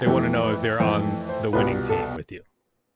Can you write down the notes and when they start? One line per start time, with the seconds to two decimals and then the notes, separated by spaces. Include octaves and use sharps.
0.06 F2 E3 A3 G4
0.43 B4
0.80 F2 E3 A3 C5
1.29 C5
1.53 C2 B2 G3 B3 F4 B4
1.89 A4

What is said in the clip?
They want to know if they're on the winning team with you.